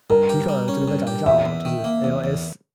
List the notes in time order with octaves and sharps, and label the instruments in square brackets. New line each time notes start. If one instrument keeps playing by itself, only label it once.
[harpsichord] G2 [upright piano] A#4
[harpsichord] G4
G3
C#4
G2
G4
[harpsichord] E2 [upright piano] E5
[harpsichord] E2
D#3
A#3
E2
E2